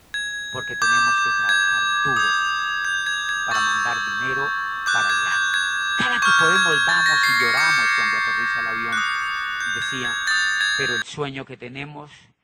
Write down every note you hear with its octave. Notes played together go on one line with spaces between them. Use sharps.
G#6
D6 G6
G#6
D#6 G6
G6
G#6
G#6
C#6 E6 G6 A6
D6 F#6 G6
G#6
G6
G#6
C#6 F6 G6
G#6
G#6
G#6
A6
A#6
C7
C#7
D6 G6 C#7
D#6 F#6
G6
G#6
G#6
D#6 G6 A6
G#6